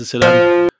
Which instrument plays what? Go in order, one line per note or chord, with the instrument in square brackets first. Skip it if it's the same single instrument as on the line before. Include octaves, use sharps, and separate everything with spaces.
[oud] F3